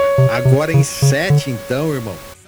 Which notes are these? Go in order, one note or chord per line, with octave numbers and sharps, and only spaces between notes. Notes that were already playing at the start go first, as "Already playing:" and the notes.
Already playing: C#5
C3
C3
C#3
C#3
D3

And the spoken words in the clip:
Agora em sete, então, irmão.